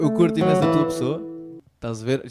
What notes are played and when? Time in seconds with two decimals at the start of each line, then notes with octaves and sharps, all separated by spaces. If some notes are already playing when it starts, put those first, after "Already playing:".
Already playing: A3
0.41 F#3
0.62 E3